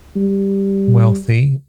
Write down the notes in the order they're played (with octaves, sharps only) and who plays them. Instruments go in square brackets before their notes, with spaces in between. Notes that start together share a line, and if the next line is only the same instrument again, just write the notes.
[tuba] G3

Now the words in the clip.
wealthy,